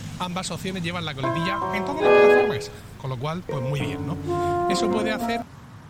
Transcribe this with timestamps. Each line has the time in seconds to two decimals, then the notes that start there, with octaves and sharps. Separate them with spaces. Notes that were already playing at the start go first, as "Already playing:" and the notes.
1.23 E4 C5
1.62 F#3
2.02 B2 G#4 D5 G5
3.49 A#4 C5
3.80 F#2 D3 D#3
4.26 F4
4.69 G3 C4 F#4
4.89 A#3 C4 A#5
5.19 A#3 A#4 E5 A#5